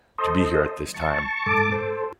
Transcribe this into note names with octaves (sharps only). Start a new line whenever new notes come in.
A4 C5 D#5
A5 C#6
G#2 A4 A5 D6
A4 C5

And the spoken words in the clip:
to be here at this time.